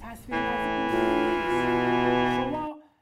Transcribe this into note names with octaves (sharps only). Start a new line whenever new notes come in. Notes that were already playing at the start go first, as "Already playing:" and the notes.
A2 E3
A2 F4
B2